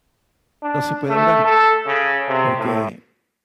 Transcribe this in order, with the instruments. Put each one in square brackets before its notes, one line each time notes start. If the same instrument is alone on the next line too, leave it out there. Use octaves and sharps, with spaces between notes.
[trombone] D4
A3
A4
C#3
C3
A2